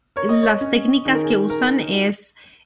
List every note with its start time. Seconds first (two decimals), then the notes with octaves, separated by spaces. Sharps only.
0.16 A#4 C#5
0.29 D#5
0.43 C#5
0.61 C#4
1.05 D#3 G#4
1.15 A#4
1.24 G#4
1.50 A#4
1.94 F#4